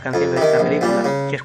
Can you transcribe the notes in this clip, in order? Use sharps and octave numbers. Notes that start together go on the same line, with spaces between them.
F2
C3 D#3
A#1
A#2 G3
C#3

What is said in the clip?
canciones de esta película, que es